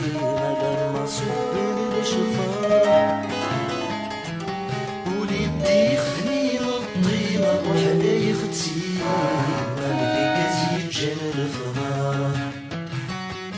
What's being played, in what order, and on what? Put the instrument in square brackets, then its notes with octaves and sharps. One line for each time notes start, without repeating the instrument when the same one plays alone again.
[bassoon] D#4
[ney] A4
[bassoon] B3
[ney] A3
[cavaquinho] D#5
D#5 E5 G5 A#5
G#4
E4 F4 C#5 E5
A5
G4
[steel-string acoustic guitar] D#2
D5
F#3
D4
[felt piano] E3 G4
[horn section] G2 [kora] C4 D4 E4 [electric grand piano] C#5 E5
[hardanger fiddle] D#4 F#5